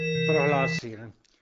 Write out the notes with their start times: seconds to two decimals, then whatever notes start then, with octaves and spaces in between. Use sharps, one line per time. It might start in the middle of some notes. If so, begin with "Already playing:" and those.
Already playing: E3 A#4
0.15 C3
0.40 E3